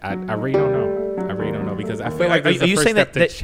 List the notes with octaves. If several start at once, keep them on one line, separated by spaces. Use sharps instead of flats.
F#3
D#4
D#2 G3
A3
A3
F#3
D#2
F#3
A3
D#2